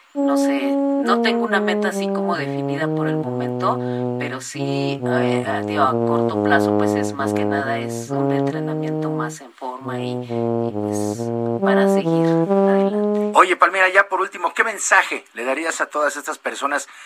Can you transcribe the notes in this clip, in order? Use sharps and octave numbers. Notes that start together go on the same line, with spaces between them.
C#4
C#4
A#3
G#3
G3
C#3
D#3
B2
C#3
B2
G#2
A#2
G#2
G#2
A#2
C#3
D#3
B2
A#2
G#2
A#2
G3
E3
G3
G#3